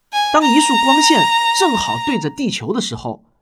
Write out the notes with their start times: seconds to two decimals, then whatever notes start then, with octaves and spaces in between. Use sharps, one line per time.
0.13 G#5
0.42 A#5